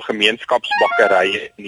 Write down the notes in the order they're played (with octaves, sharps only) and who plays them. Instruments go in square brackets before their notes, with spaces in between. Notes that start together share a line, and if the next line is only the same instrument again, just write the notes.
[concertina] G#5
A#5
C#6
F5